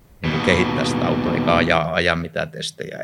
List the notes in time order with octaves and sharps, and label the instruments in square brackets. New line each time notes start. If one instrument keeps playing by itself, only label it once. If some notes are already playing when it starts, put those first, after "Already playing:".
[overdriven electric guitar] D#2 B2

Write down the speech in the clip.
niin kuin kehittää sitä autoa eikä ajaa, ajaa mitään testejä.